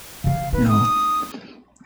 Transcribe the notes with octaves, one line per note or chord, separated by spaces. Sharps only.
C3 E3 F5
D#4 B4
D#6